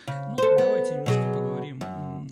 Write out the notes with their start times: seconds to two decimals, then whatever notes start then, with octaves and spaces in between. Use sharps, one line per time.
0.07 C#3
0.38 A4 C5
0.58 B3
1.06 B2 F#3 G#4
1.81 F#2